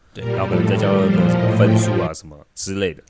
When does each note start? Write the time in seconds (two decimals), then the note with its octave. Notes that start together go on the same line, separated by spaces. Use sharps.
0.19 A#2 G3 A#4
0.47 A2 F3 A4
0.76 G2 D#3 G3 A#4
1.04 A#2 F3 C5
1.33 A2 F3 D#5
1.61 A2 G5
1.66 F3